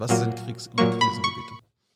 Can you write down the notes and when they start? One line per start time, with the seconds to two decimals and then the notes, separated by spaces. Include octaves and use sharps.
0.09 A#2 F#3 A#3
0.78 A#2 F#3 A#3 C#6
1.01 B5
1.24 C#6